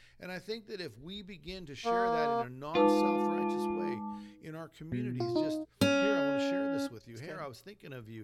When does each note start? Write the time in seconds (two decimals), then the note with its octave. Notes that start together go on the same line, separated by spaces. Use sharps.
1.85 A#3
2.75 G#3 D#4 F4 B4 A5 D6
4.92 B2
5.20 F4
5.36 D#4
5.81 C#4